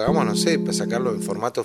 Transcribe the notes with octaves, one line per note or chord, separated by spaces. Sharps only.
F3 G#3